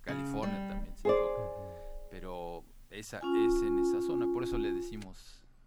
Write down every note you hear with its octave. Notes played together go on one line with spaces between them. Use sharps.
C#3
G3
G#4 C5 D5
C#4 F4 G#5